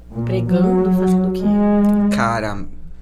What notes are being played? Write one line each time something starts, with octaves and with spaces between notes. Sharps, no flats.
A#2
F#3
G#3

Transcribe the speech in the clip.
Pregando, fazendo o quê? Cara,